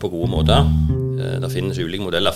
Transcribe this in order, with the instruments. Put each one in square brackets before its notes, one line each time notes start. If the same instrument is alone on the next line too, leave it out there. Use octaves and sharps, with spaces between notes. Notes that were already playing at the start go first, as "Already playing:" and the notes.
[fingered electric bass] B2
D#2
C3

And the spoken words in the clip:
på gode måter. Eh, det finnes ulike modeller